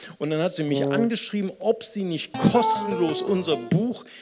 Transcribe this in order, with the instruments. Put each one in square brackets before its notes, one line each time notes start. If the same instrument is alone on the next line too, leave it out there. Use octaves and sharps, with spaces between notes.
[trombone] C#3
[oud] C4
A4
G#3
A#3
F#4
G2
F4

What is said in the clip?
Und dann hat sie mich angeschrieben, ob sie nicht kostenlos unser Buch